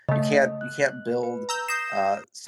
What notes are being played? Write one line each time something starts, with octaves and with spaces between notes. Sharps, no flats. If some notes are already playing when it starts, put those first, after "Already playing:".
C#3 A3 D#5
F#6
B4
A#5 E6 G6
D#6 G6 A#6 C7 E7